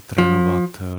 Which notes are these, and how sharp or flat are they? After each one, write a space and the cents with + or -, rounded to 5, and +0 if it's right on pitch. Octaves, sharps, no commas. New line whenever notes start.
F3 +25